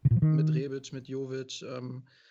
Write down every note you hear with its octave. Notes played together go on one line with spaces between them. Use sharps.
C#3
A#2
F3
D#3